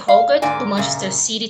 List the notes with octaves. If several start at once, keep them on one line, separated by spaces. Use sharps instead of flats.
F5
G#2 D3 A#3 D5 G#5
F#2 A#2 C#3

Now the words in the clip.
Hogarth, do Manchester City,